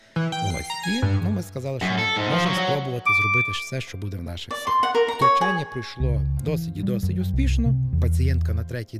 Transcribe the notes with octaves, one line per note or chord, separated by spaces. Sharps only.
E3
G5
C7
A#5
G#5
G2
F#2
A4
G#2
F3
F#3
F#3
D6
D5
C6
F#5
A#4
A#5
C#5
G#4
C#2
E3
G3
F#2
C2
C3
E2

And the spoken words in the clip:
Ось. І ну, ми сказали, що ми можемо спробувати зробити все, що буде в наших силах. Втручання пройшло досить і досить успішно. Пацієнтка на третій